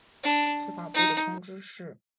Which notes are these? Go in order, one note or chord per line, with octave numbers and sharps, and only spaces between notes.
D4
D#4